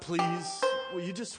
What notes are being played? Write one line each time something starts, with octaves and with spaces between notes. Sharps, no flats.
G4
C5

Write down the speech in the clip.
please, will you just